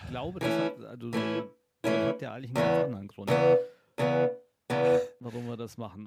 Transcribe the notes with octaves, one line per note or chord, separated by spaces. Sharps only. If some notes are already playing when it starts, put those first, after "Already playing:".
E3 A3 C#4 E4
E3 A3 C#4 E4
E3 A3 C#4 E4
E2 C#3 E3 B3
E2 C#3 E3 B3
E2 C#3 E3 B3
E2 C#3 E3 B3